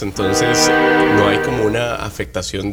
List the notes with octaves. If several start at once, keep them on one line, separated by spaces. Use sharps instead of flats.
D#3 B3 G4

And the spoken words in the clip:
entonces no hay como una afectación